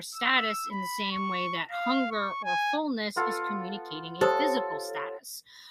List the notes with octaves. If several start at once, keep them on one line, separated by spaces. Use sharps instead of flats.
E6
B5
C#6
F5
C#6
G#5
B3 F4 A4
G4 A4 C5 C#5 D#6